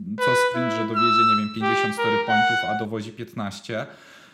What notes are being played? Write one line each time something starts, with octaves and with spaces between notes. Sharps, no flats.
B4
E4
E6
G4
A#4
F#5